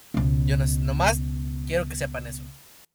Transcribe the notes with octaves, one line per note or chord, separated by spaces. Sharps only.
C#2 B2